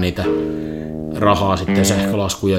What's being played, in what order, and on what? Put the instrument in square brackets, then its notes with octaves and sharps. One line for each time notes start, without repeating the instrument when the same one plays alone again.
[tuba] D#2 [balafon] D#4 G#4 A#4
[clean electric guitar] G2 [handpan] G3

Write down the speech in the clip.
niitä rahaa sitten sähkölaskuja